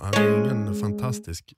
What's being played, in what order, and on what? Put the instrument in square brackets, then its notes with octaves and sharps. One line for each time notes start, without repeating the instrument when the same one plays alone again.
[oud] G#3 C#4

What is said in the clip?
han är ingen fantastisk